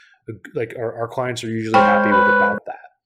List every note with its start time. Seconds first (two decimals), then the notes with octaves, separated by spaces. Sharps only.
1.74 G#3 C5 C#5 G5 B5 C#6 F6
2.09 B4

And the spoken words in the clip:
uh, like our, our clients are usually happy with about that.